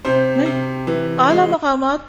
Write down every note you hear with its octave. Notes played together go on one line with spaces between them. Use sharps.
C3 C5
C3
E3
G#3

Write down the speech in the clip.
نہیں۔ اعلی مقامات